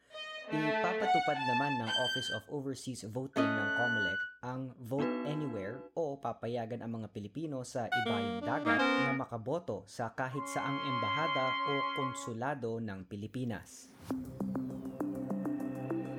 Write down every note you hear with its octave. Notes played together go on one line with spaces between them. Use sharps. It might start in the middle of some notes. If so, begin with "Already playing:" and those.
D#5
A3
F#5
A5
G6
A3 C#4 D#5 F#6
B3 D4 D#4 F#4 B4
F#5
A#3
D4
A#3 D#4
B3 C#4 A#4 C5
C#4 C6